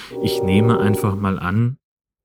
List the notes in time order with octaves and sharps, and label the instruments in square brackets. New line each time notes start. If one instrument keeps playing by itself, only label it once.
[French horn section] B2 C#4 D4 G4 A#4